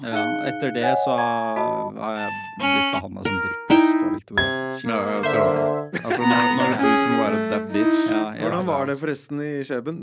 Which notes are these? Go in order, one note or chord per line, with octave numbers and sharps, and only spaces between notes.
D#4 G#4 F5 F#6 C#7 G7
C#5 D#5 F#5 G#5
G#5 A#5 C#6 G#6
F#4 D#5 A5 B5
A5
C#4
A#4
D#4 E4 E5 G5
C3 G#6
A#3
D3 C5 E5
B3 A#5
C#4 G#4
A3
D#4 E4